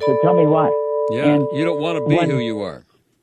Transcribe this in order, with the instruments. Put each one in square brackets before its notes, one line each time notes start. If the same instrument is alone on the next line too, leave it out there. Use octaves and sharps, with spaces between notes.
[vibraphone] A4 D5 B5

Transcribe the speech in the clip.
So tell me why. Yeah, And you don't want to be when- who you are.